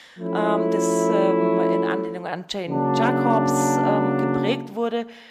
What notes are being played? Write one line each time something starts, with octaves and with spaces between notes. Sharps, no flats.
F3 A3 C#4 E4
C#3 F#3 A#3 D4